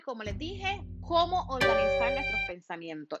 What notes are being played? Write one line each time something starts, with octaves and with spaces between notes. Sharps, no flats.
G1 F2
G4 C#5 D5 G5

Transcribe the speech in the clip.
Como les dije, cómo organizar nuestros pensamientos.